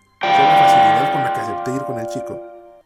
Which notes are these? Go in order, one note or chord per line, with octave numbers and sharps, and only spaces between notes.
F4 D5 G5